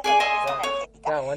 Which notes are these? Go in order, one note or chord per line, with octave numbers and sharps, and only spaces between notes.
G#4 D5 G#5
D#5 E5 G#5 C6
D#6
C#5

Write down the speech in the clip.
es la limpieza energética.